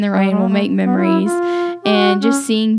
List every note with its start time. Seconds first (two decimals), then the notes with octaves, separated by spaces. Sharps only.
0.13 G3
0.31 G#3
0.42 A#3
0.49 A3
0.86 B3
0.97 F4
1.05 E4
1.23 F4
1.85 G4
1.96 F#4
2.20 C#4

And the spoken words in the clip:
the rain. We'll make memories. And just seeing